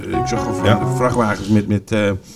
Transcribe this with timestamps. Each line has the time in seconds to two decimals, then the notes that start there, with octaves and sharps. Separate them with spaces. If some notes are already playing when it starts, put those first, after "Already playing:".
0.13 C2 F#4
0.36 C#4
0.59 F#3
0.82 C3